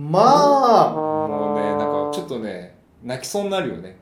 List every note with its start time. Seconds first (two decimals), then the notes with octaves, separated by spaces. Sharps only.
0.23 A3
0.93 D#3
1.28 D3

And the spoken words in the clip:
まあ。うもうねなんかちょっとね泣きそうになるよね。